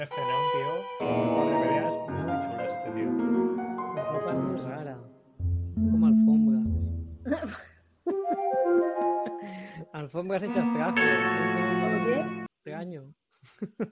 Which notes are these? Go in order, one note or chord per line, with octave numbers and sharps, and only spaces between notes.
B4 G5
E2 A#2 E3 G#3 D#4 F#5
A#5
F#2
F5
C5
A2
B2
A#3
F#3
F#5
C6
D#5
G#4
C3
F2
A3
E2
G4
F5
G5
C5
F4
D#5
G#5
A#3 B3
A2 F3 F#4 A4 C#5